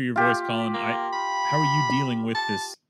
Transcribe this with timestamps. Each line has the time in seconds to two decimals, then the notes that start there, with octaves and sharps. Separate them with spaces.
0.16 F4 G4
0.74 A#3
1.13 B5
2.35 A5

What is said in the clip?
your voice, Colin. I, how are you dealing with this?